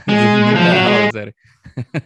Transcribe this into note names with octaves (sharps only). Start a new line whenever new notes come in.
G#3
F3
F#3
G#3